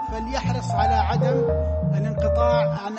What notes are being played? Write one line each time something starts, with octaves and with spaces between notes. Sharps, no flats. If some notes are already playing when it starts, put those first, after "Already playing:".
Already playing: A5
A#1
A#2 F3
F5
D#2 G5
D3 F3
C5
A#4
D#2 D#5
D3 F3
D#2 D5
D5
D#3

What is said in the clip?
فليحرص على عدم الانقطاع عن